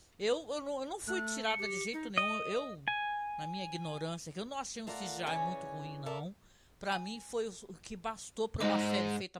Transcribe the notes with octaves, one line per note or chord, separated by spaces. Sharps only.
A3 F#6
C#7
G4
D#4
D#5
G#5
A3 F4 A#4 D5 F#5
C#3 E3 C#4 C#5 D5
A4 A#4 D5 E5
G#5
C#2 G#2 C5 D#5 D6